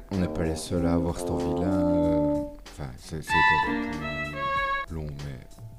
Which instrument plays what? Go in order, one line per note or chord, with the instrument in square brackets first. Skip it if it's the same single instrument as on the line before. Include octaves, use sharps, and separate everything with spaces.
[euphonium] D#2
C4
F2
D4
[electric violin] A5 B5
A#3 D4
E5
C#5